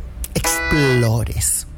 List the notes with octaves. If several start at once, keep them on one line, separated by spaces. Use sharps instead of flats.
E3 B4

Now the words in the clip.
explores.